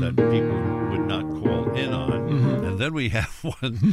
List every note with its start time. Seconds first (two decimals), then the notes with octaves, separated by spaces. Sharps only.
0.18 A#2 D#3 A#3
0.33 D#3
0.49 D#2
0.65 D#2
0.81 D#3
0.97 D#3
1.13 D#2
1.29 D#2
1.45 A#2 C#3 A#3
1.61 C#3
1.66 A#2 A#3
1.77 C#2
1.87 C3 C4
1.93 C#2
2.08 A#2 C#3 A#3
2.24 C#3
2.40 C#2 G3
2.53 G#3
2.62 A#3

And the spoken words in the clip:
that people would not call in on, and then we have one